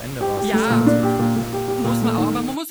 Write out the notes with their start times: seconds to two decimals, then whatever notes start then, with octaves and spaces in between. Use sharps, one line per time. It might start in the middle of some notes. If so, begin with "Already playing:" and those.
0.21 G4
0.37 G4
0.54 A3
0.70 A#2
0.86 D4
1.03 G4
1.19 A#2
1.36 A#2
1.53 G4
1.68 G4
1.84 A#2
2.02 A3
2.17 D#3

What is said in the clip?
Ende raus. Ja. Das ist doch ganz gut. Ja. Muss man auch, aber man muss